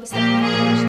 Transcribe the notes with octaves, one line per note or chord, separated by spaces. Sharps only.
A#2 F3 A#3 G4
G#4